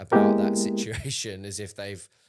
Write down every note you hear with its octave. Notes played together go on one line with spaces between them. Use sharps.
G#3 A#3 B3 E4 G4 A#4